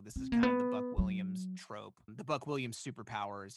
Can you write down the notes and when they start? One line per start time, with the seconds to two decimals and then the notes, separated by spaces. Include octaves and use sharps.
0.16 C4
0.32 A#3
0.43 B3
0.98 F#3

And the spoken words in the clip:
This is kind of the Buck Williams trope. The Buck Williams superpowers.